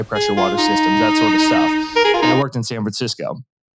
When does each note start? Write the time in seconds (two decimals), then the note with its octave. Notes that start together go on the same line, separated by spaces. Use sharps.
0.15 G#4
0.37 F4
0.58 D#4
1.96 A#4
2.04 G#4
2.14 F4
2.22 D#4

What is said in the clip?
pressure water systems, that sort of stuff. And I worked in San Francisco.